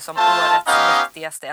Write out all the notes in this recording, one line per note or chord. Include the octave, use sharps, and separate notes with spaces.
A3 F4 C5 A5
B3 C#4 D#4 G4 D#5 F5